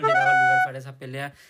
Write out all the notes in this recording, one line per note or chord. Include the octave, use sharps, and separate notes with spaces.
A4
E5
F#5
G5
F#5